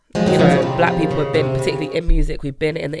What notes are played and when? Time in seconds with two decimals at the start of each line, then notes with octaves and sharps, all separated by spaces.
0.15 F3 G#3
0.26 D#3 F#3
0.39 C#3 F3
0.51 C#3
0.62 C3 D#3
0.87 C#3 F3
1.11 C#3
1.34 C3
1.59 C#3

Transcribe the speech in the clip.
It's- you know black problem, people have been particularly in music we've been in the